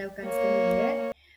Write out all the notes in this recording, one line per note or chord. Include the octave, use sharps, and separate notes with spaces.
A#3 C#5